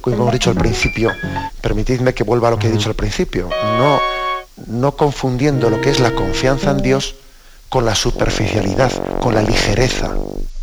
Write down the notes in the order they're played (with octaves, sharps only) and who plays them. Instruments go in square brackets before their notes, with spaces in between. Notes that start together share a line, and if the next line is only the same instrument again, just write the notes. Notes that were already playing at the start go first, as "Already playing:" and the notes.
[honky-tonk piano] G#3
F5
F#2
E2
F#4
D7
G#6
F#1
A5
[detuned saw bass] G#2
[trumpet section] F#4 C#5 C#6 [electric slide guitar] D#5
[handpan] C3 D#4 [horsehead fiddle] E4 A#4
[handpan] G3
[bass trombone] F#1
G1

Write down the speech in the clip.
como hemos dicho al principio, permitidme que vuelva a lo que he dicho al principio, no, no confundiendo lo que es la confianza en Dios con la superficialidad, con la ligereza,